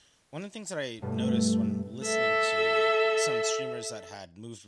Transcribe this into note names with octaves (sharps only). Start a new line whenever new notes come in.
G2 B2 A3
A4 E5